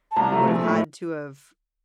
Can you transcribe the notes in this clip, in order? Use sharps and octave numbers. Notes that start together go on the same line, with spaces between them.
A5
C2 A#5
C3 F3 A3
A#1
A2 A3